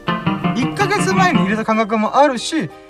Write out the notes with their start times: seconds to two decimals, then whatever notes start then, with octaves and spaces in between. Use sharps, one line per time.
0.08 F3 A3
0.26 D#3 G3
0.44 D3 F3
0.62 D#3
0.81 D3
0.98 D3 F3
1.11 G3
1.17 D3 F3
1.35 F3 A3